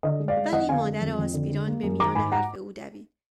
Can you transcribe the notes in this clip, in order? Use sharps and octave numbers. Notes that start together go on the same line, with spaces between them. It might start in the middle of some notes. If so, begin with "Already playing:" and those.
D3 D#5
G#3
D5 F5
G#3
F2 D#5 F#5
D3 F5 G#5
G#3
F2
F2
D3
D3
A#3
F#2
D#3 A#5 D6
G#2 G#5 B5
F#5 A#5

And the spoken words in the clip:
ولی مادر آسپیران به میان حرف او دوید.